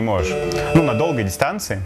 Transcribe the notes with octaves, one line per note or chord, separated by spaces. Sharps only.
F#2
D3
F2
D3
D3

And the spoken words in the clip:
можешь. Ну, на долгой дистанции